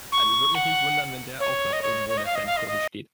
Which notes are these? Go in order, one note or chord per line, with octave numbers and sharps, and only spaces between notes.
C#6
F#5
C#5
D#5
C#5
C#5
D#5
F5
D#5
F5
D#5
D#5